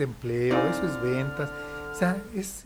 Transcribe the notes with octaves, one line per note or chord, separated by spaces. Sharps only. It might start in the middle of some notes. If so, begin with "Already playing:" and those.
D3 C4 D#4 E4 D5 F5 G#5 F6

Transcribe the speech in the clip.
empleo, eso es ventas, o sea, es,